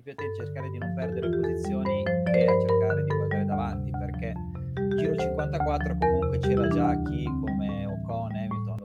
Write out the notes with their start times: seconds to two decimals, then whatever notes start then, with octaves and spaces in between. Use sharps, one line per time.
0.18 G2 A4
0.40 D3
0.60 G2
0.82 F3
1.02 E2 A4
1.12 G4
1.22 E3 F4
1.33 G4
1.43 E2 A4
1.65 G3
1.85 G2 C5
2.06 F3 C5
2.27 F3 D5
2.34 C5
2.41 A#4
2.48 G2 C5
2.69 G2 A#4
2.90 D3
3.10 G2 A4
3.31 G3
3.52 D2
3.73 C3
3.94 D2
4.14 F3
4.36 F2
4.56 C3
4.77 G3 G4
4.91 G4
4.98 E3
5.05 A4
5.18 D2 C5
5.39 D3
5.60 D2
5.81 F3
6.02 E2 A#4
6.23 C3
6.43 G3 G4
6.57 E4
6.64 E3
6.71 D4
6.86 D2
7.06 D3
7.26 D2 C4
7.48 G3
7.69 A2
7.89 E3
8.10 A2
8.30 G3
8.52 A2